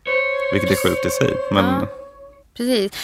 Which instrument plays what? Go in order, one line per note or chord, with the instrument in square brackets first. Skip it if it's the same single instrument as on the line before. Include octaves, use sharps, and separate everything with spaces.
[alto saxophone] C5 [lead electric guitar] C#5